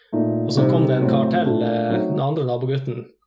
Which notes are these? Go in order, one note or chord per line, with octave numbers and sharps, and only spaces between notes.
A#2 A3 D#4
C3 G3 C4 D#4
A2 F#3 C4
A2 A3 D4
F#3 A3 C4 D#4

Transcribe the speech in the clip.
Og så kom det en kar til, eh, den andre nabogutten,